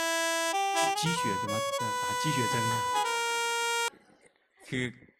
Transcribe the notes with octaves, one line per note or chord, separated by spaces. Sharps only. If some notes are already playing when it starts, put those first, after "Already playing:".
Already playing: E4
G4
E4
G4
G#4
A#4
B4
C#5
C#5
B4
G#4
A#4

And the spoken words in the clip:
鸡鸡血的嘛，打鸡血针啊。คือ